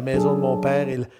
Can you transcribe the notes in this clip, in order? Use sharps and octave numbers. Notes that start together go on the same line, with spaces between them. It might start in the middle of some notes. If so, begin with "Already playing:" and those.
F#3 D4 G#4 A4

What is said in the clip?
maison de mon Père et